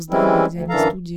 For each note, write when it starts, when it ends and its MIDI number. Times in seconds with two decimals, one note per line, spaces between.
0.10 0.45 52
0.10 0.45 55
0.10 0.45 56
0.10 0.45 60
0.10 0.45 61
0.10 0.45 64
0.52 0.64 38
0.69 0.88 42
0.69 0.88 50
0.69 0.88 52
0.69 0.88 69
0.69 0.88 77
0.69 0.88 82